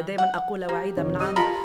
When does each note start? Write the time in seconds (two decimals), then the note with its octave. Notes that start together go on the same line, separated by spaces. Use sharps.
0.18 F#5
0.69 A#3 G4
0.97 F1 D#3 C#5
1.20 G4 D#5 D#6 D#7
1.36 F4 A4 A#4 B5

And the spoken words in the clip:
دائما اقولها وأعيدها من عام